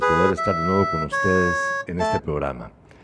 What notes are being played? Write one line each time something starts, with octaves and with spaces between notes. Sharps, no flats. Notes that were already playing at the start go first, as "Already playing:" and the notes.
G#4 B4
E5
C#5
A3 A5